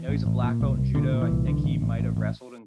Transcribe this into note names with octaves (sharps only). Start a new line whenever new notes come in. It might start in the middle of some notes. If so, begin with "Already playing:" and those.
Already playing: E3
A1
A1
A#2
C2
C2
A#2 D3
A#2
E3
C2
D3
A1
A1
A1
A1